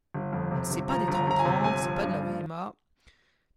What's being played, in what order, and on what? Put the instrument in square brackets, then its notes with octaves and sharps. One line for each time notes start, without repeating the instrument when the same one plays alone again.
[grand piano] G1
F2
C3
G1
F3 A#5
G1
A#5
G1 A#5
G#5
C3
G1 G#5
F3
G2
F3